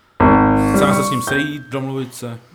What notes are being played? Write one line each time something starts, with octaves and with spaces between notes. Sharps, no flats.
G#1
G3
C#6
G6